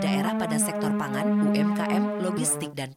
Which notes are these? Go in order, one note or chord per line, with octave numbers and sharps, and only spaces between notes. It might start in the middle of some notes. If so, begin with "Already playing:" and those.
Already playing: G3
A3
G#3
D#3
D3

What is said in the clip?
daerah pada sektor pangan, UMKM, logistik, dan